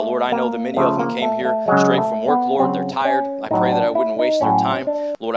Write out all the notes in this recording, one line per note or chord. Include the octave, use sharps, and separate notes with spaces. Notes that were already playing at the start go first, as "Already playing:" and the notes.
Already playing: A3
A#3
C#3 F3 A3
A#3
A3
A3
C#3 F#3 G#3
A3
B3
C#3 F#3 C4
C#4
A2 F#3 D#4
D4
E4
D#4
A2 F#3 C#4
D4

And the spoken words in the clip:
Lord, I know that many of them came here straight from work, Lord. They're tired. I pray that I wouldn't waste their time. Lord,